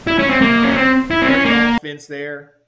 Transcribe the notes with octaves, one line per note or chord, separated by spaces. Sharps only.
E4
C#4
C4
A#3
C#4
C4
E4
C4
C#4
A#3